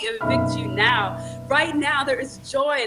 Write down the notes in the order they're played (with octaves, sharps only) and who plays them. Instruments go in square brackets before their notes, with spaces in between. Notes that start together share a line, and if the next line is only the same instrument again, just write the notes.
[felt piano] F#1 B2 D#4 E5 B5 F6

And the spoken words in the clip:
evict you now. Right now, there is joy